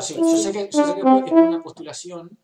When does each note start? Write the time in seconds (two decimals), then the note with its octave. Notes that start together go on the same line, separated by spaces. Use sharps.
0.17 E4
0.75 D4
1.04 C4
1.32 E4